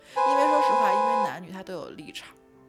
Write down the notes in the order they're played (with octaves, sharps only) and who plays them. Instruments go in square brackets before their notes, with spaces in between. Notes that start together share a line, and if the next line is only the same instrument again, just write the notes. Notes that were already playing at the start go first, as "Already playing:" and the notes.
[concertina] B4 C5 G#5